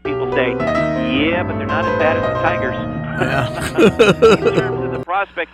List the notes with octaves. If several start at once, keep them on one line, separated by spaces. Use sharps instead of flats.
B1 G4
B2
B4
C4
D#2 E5
D#5
D#3 E5
C4
A1
G2
A3
A1 C5
C5
G2 B4
D#5
B3 C5
B1 D#5
C5
A2 D#5
B1
D#2
D#3
D#2
C2 D#5
B2
C4
E2
D#3
E2
B1 G4
B2
C4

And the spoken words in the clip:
people say, "Yeah, but they're not as bad as the Tigers." Yeah. in terms of the prospects